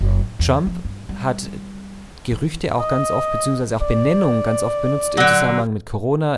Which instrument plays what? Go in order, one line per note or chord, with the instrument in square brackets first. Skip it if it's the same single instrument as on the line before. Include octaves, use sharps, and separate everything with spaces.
[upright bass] F#1
A2
E2
F3
G2
G3
E3
[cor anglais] D#5
D5
[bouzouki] D3 F#3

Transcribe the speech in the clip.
Trump hat Gerüchte auch ganz oft, beziehungsweise auch Benennungen ganz oft benutzt im Zusammenhang mit Corona.